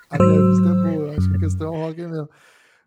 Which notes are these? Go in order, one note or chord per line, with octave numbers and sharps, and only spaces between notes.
G#2 F#3 C5 E6
F#2